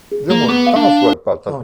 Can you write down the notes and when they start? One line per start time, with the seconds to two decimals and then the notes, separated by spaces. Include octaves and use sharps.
0.12 G#4
0.30 A#3 G#4
0.48 B3 D6
0.67 F5
0.76 D4
0.85 F5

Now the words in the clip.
でもチャンスはいっぱいあったう。